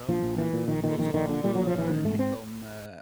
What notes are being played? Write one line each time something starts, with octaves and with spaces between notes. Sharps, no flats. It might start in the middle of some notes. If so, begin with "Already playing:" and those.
A#1 F3
A#1
A#2 E3
A#2
A#1 D#3
A#2 D#3
A#1 D#3
A#1 D#3
A#2 D3
A#2 G3
A#1 F#3
F3
A#1 E3
A1 D#3
G#2 A3
C4